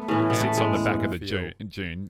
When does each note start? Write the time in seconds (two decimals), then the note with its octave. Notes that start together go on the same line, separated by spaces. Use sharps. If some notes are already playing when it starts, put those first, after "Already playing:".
Already playing: A3 B3
0.08 A2 E3 C#4
0.30 B3
0.41 A3
0.57 G#3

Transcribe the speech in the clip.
sits on the back of, of the June, June.